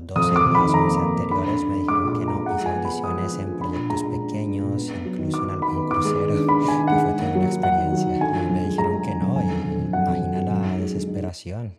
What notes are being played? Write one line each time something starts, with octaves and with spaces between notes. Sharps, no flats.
F2 D#6
F2 D6
F2
D#3 B5
F2 A#5
A#3
A#3
F2
D4 B5
D4
D4
D4
G#3 D6
A#2 D6
A#2
G#3 A#5
G#3 F#5
F3 G#5
B3
B5
G#3
F3 D#6
F3
D3
F3
D4 B5
A#2
G#3 A#5
A#2
D4
G#3
D4
A#2
B3
B3
F#3
D#3
D#3 D6
D#3
D#3 B5
B3
D#3 D6
G#3
D#3
D4
D4 B5
D4
G#5
D#3
G#3 F#5
D#3
A#3
F#3
F#3
F#3 F#5
D#3
F#3
D#3
D3 G#5
F3
F#2
G#3
G#3 A#5
G#3
D3
F#2
F2 G#5
D3
F2
F2
F#3 F#5
F2
F2
F#3
F#2
D#4
G#3
D3
D#4